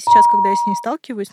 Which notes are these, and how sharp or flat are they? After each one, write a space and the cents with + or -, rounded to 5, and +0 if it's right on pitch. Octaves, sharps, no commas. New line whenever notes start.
A#5 +35